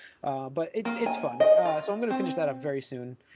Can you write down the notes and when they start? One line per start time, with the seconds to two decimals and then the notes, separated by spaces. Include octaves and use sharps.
0.85 A#3
1.06 G#5
1.40 D#5
1.65 F4
2.10 C4